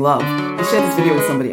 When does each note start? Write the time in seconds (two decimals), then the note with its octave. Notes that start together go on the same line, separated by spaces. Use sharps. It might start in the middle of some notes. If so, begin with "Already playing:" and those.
0.19 D3 D5
0.38 F#3
0.58 G#3 C#5
0.78 C#4
0.98 E3 B4
1.18 G#3